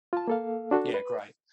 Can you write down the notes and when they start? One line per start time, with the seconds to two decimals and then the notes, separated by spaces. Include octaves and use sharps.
0.13 F4 A5
0.28 A#3 A4 F5
0.71 D4 F#4 A4
0.94 B4